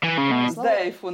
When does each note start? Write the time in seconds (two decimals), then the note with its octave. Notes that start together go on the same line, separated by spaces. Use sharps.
0.04 E3
0.18 C#3
0.32 B2